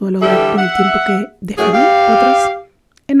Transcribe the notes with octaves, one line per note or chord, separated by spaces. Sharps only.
D3 E3 G3 G4 A4 E5
E5 F#5
F#2 A2 F#4 G#4
G4 F5